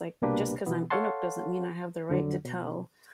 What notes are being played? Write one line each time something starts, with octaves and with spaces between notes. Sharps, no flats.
C2 B2 A#3 D4 G4 B4
B2 E3 B3
A4 C#5 F5 F#5 A5 C6
F2 D3 F#3
B2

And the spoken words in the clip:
Like just because i'm inuk doesn't mean i have the right to tell